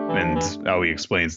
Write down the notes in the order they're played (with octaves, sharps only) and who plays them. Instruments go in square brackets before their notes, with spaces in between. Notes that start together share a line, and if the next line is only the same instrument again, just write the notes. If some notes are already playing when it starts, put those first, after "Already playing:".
Already playing: [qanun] A3 D4 G4
[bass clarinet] E3
F3
E3